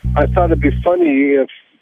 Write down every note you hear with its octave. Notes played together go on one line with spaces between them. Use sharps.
B1